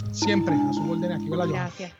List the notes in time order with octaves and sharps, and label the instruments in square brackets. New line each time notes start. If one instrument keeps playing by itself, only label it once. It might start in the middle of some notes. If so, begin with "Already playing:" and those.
Already playing: [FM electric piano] G#2 G#3
[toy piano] E4
D4
E4
F#4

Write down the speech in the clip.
Siempre a sus órdenes aquí, ¿verdad, Johanna?